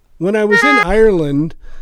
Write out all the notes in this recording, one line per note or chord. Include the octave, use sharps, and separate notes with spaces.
A#4
G#4